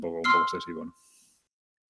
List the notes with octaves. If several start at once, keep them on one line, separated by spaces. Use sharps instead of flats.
C6 E6 F6 C7